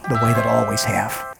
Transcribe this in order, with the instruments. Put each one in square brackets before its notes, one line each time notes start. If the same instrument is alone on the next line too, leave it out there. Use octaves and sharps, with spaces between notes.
[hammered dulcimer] G4
E5
C#5
C5